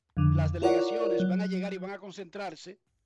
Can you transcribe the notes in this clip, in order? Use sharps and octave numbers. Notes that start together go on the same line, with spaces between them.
F2 D3
E4 F4 A#4 C#5 D5 F#5
F#3